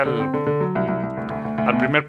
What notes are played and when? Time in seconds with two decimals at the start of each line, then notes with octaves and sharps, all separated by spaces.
0.05 D3
0.20 C4
0.34 D3
0.47 D3
0.60 F#3
0.75 C2
0.88 C2
1.03 C2
1.17 D2
1.30 D2
1.45 D2
1.58 D2
1.72 B2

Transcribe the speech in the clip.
al, al primer